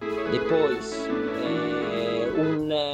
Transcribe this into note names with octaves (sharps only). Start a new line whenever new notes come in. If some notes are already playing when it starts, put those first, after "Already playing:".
A3 E4 G#4
C#5
G#4 B4
A2
B4
F#4 A4
A3
C#4 E4
A2 B3 D4
D4
C#4 E4
E3 D4 F#4
G#3 E4 G#4
D4 C#5
B4
A4
G#4 B4